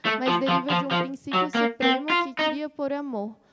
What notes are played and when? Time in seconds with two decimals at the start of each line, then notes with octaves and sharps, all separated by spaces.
0.05 A3
0.27 F3
0.48 F3
0.70 F3
0.91 F3
1.33 F#3
1.54 A#3
1.82 C4
2.10 F4
2.39 D#4